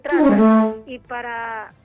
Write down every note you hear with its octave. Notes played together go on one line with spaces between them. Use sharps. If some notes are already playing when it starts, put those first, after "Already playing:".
F4
D#4
C#4
G#3
A3